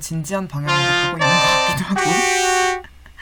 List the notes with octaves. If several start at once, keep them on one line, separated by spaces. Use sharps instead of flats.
F3 F4
C4 C5 D5 D#5 A5
F#4 G4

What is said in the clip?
진지한 방향으로 가고 있는 것 같기도 하고.